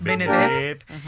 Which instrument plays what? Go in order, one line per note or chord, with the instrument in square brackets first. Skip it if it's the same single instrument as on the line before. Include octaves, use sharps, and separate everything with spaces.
[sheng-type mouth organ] A4
A#3 D4 G4 A#4